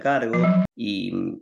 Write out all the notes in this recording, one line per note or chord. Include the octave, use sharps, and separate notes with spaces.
F3
F#3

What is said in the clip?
cargo y